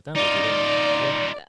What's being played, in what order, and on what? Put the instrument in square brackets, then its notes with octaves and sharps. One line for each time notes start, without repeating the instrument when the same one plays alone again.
[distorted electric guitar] D#4 F4 [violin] D5